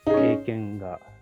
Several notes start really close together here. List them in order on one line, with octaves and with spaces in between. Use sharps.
D#4 G#4 C#5 C#4